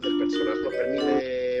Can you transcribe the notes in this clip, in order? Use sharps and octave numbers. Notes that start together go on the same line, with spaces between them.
D4 F4
D#4 F#4 A#4
G4 B4 C#5 D#5
C4 D4 F4 G#4 A4 F#5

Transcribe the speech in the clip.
del personaje. Nos permite